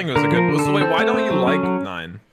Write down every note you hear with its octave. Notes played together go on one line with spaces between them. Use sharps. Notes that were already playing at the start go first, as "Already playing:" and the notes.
D3 A#4
F3
A#4
D3
A4
D3
C4 A4
A3
C4
F#3
C#4
F#3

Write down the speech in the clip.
think it was a good. So wait, why don't you like nine?